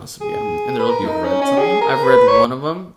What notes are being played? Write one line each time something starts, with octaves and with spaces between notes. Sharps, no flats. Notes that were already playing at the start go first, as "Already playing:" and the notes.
G#4
B4
A#4
D#4
C#4
C#4
G#4
A#4
B4
C#5